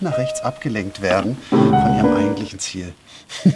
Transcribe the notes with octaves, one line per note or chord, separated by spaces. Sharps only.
D#5
A2 C3 D#3 A3 C#4
C#2 F#5
A#3 D4 B4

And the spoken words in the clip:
nach rechts abgelenkt werden von ihrem eigentlichen Ziel.